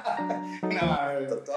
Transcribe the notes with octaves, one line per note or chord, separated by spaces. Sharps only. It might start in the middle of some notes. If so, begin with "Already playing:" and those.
F#3 D4 A#5
F#3 D#4 A4
D#2 F3 E5 B5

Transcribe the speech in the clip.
No, mames.